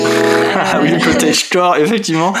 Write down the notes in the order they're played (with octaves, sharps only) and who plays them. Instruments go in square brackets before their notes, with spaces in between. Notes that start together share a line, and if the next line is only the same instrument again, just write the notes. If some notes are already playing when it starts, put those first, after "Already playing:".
Already playing: [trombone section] B2 A3 E4 G#4 B4
F3 G#3 B3